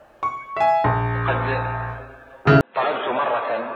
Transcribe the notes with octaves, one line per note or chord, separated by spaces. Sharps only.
C#6
E5 G#5
A#1
D#1 C#3 E4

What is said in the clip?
وقد طلبت مرة